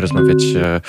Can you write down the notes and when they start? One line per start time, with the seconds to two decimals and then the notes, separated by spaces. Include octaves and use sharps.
0.04 D3
0.11 C4
0.17 F#4